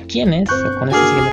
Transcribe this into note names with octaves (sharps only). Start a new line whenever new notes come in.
C4 C#6 F#6 G6
A#3 D4 F#4 G#4 D6 F6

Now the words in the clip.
quienes, con esta siguiente